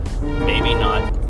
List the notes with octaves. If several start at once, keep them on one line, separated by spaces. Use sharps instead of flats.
D3 A#4
F2
F1
A3